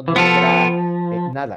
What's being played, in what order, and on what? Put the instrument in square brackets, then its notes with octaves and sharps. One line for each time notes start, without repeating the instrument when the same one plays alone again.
[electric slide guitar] E3
[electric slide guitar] F3 [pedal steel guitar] B3 F4 A4